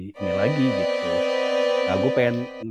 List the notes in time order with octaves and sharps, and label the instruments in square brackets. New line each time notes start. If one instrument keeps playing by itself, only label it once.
[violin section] B3 C4 D5 D#5 B6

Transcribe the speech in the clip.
ini lagi gitu. Nah gue pengen